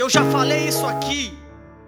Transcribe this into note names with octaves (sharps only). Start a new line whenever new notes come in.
C#3 C#4 E4 A#4 D#5
C#4 E4 A#4 D#5
G#4 B4 E5 G#5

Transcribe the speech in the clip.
eu já falei isso aqui,